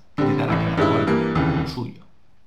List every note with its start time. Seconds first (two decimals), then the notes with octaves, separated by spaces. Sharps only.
0.18 D3 G3 C4
0.48 A1 A2 E3
0.77 G2 D#3 G#3 C#4 E4
1.07 G2 E3 G3 A#3
1.35 F1 D#2 C#3 E3